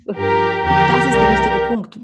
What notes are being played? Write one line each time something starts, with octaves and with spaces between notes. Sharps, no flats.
G2 F3 G4 A#4
E2 D3 F3 G4 A#4
C2 C3 E3 G3 G4 A#4